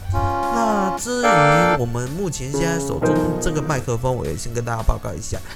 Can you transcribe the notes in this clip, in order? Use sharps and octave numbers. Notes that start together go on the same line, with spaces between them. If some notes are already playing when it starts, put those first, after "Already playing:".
C#4 F4
A#3 D4 A4 D5 F5 G5
C#3
B1 F3 D#4 A#4 C5 G#5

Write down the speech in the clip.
那至于我们目前现在手中这个麦克风，我也先跟大家报告一下。